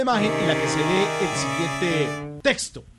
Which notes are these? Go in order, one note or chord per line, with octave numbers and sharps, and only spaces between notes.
C3 D#3 C#4 G#4 D5 E5
C#3
D3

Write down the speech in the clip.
imagen en la que se lee el siguiente texto.